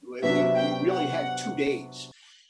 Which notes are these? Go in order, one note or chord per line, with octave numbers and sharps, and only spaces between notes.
C3 F#3 B3 D4 F#4 E5
G5
F#5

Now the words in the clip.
We, we really had two days.